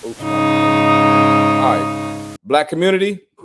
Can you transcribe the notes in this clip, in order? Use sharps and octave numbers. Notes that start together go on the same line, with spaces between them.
G#2 C#3 D#4